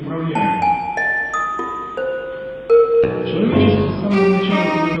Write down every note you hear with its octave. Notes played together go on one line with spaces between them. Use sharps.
A5
G#5
D#5
D#6
F4
C5
A#4
B1
G1 G#3
G4
D#4